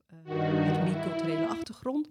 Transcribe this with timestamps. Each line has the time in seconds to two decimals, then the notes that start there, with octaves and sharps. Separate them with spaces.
0.24 G2 D#3 F#4
0.89 E4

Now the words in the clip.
eh, met biculturele achtergrond.